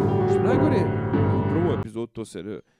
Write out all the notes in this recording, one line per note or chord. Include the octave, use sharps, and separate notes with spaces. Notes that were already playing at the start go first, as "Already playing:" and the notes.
Already playing: A1 G2 D3 G3 F#4
G4
F#4
G4
A1 G2 D3 G3 C5
A1 G2 D3 G3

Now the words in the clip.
što je najgore, u prvoj epizodu to se,